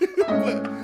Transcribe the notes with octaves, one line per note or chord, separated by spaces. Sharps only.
E5
A2 G#3 C#4 D#5